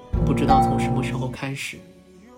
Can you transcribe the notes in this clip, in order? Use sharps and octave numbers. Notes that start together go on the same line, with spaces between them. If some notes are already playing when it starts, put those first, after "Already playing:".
A#1 D3 D#3
C3 F5 G5 E6